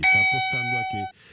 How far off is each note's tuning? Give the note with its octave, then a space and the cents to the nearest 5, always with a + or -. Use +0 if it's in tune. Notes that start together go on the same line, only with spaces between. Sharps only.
F#5 +40